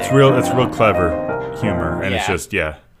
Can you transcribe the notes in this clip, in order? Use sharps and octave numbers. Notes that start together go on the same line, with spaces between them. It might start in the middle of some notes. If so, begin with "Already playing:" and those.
Already playing: G1 F5
D#5
G2 F3 C4 D#4 D#5
G5
D#2
F5
D#3 C4 D#4 D#5
C5
C2 A#4
A#2 F3 C4 D#4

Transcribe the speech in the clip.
It's real. It's So, real clever humor, and it's just yeah.